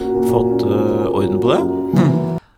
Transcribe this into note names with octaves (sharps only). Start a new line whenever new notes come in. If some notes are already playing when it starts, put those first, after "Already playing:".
Already playing: A#2 A#3 C#4 F#4
A#2
C#4
A#3
F#4
F#2
E3